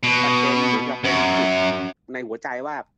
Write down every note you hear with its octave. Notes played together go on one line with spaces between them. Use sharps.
B2
F#2